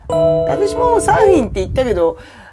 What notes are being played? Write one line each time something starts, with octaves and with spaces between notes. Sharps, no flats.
D#3 B4 E5
D3
A4 C5 G5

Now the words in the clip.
私もサーフィンって言ったけど、